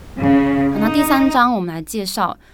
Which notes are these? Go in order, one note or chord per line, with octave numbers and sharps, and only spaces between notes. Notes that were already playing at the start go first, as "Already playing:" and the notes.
C#3
D#4